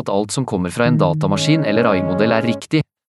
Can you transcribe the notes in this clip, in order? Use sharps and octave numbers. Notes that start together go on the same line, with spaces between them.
D#3
G#3 C#4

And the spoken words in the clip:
at alt som kommer fra en datamaskin eller AI-modell er riktig.